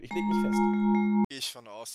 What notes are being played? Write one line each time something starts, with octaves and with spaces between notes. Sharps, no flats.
G#3 A#5
F4
G#3 G#5
G#3
G#3